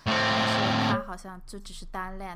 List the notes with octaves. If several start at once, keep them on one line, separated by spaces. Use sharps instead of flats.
A2 C4